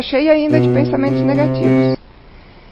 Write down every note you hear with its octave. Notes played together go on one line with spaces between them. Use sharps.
B2
C3
C3
C3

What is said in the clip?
cheia ainda de pensamentos negativos.